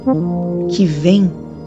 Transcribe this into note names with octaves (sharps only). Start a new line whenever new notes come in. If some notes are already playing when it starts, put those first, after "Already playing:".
C4
D#3
F3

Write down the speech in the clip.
que vem